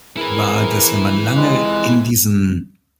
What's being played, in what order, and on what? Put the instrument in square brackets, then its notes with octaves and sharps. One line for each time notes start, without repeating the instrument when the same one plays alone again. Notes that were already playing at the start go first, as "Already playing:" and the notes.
[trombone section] C4 G#4 A#4 [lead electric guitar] E4 B4
[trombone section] F2 C3 [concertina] G#3 F#6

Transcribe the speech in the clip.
war, dass wenn man lange in diesen